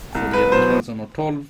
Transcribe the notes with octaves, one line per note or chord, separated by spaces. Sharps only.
C2
B4
B2 F#3 C5